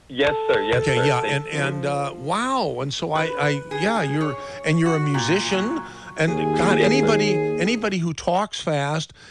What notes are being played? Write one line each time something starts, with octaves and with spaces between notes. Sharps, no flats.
A4
A4
F3
B4
G#4
G#4
C#5
F#4
A#2
F#3
D#2 G#4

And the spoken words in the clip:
Yes, sir. Yes, Okay, sir. yeah, Thank and you. and uh, wow, and so I I yeah, you're and you're a musician, and God, Yes, sir. anybody anybody who talks fast